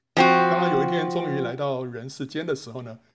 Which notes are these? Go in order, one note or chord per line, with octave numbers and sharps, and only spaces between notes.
F3 C4 F#4